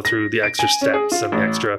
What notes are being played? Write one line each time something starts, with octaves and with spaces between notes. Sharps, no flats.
A#6
D7
G#5
C#4
G#4
F4
A1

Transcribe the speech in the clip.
through the extra steps and the extra